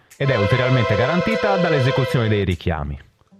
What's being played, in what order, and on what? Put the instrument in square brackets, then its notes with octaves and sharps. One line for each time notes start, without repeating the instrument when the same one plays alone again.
[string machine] B4 C5 E5 C6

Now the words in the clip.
ed è ulteriormente garantita dall'esecuzione dei richiami.